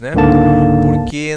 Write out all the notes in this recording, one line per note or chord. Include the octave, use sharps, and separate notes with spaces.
C#2 G#2 D3 A#3 A5